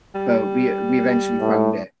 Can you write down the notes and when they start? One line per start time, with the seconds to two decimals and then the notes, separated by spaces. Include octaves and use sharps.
0.15 G3
1.41 A2